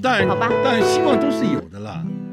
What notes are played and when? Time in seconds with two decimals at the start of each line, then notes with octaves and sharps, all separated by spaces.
0.19 A2 B4
0.50 A3 B4
0.80 A3 F#4
1.11 A3 E4
1.41 D3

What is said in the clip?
但好吧，但希望都是有的啦。